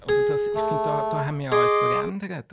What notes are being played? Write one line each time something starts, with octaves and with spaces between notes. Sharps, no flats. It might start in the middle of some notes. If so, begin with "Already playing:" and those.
G#4
A3
G#4 D#5 C6 D6